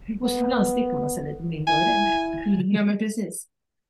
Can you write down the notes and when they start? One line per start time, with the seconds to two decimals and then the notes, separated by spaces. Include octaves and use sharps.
0.23 B3
1.67 E4 G#5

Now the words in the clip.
Och så ibland sticker man sig lite, men ingår ju det med. Mm, ja men precis.